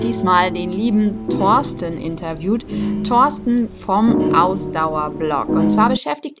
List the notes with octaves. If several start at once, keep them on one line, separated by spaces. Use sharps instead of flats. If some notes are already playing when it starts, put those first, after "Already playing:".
Already playing: A2 F#3 A3
C3 D#3 G3 B3 E4
F#2 D#3 G#3
D3 F#3 A#3 D#4
G#2 D#3 G#3 B3 D#4